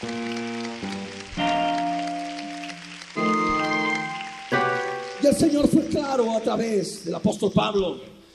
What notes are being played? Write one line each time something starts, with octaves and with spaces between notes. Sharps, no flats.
A#2
G2
F3 D4 D#5 F5 A#5
D#3 F3 A3 C6 D#6
G5
F#4 G4 B4 C#5